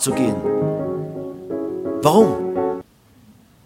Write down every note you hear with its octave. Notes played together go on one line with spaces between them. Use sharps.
G#3 C4 D#4 G#4
C#3
G#3 C4 D#4 G#4
D#3
F#3 C#4
D#3
F#3 C#4
F#3
C#4 E4 G#4
F#3
C#4 E4 G#4
F#3
C#4 F#4 A4
F#3
C#4 F#4 A4